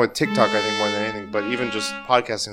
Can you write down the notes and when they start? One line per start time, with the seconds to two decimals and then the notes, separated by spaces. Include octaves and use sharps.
0.25 G#3 A4
1.35 C#4